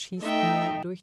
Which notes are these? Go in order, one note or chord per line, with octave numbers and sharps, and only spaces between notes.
A3 D#4 E5 G5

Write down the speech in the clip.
schießt mir durch